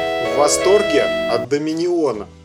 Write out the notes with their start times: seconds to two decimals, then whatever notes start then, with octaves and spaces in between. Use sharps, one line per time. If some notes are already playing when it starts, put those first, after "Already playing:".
Already playing: E4 G#4 B4 E5 F#5
0.25 E4 G#4 B4 C#5 D#5
0.61 E4 G#4 D#5 E5
0.98 F#3 A#3 D#4 F#4